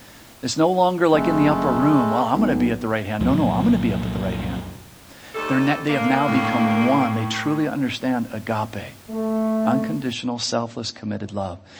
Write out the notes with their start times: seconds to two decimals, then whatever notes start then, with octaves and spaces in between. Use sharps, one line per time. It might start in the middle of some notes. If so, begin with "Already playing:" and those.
1.12 F#1 G#3 A3
2.35 B1
3.20 C2 F2 A#2 F#3
5.35 D#2 G3 A4
5.89 D3 A#3
6.28 A2
9.10 A3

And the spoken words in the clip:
It's no longer like in the upper room, well, I'm going to be at the right hand. No, no, I'm going to be up at the right hand. They're ne- they have now become one. They truly understand agape. Unconditional, selfless, committed love.